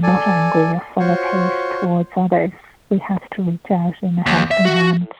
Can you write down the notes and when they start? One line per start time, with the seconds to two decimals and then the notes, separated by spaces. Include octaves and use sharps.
0.03 A4 D5 G#5
0.99 F4 F#4 C5 C#5
4.26 D#2
4.51 E5
4.65 F#4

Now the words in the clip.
not angry or full of hate towards others. We have to reach out in a helping hand.